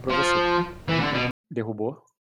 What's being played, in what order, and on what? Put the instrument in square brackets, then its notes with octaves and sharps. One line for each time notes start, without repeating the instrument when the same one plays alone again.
[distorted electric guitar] F3
E3
D3
B2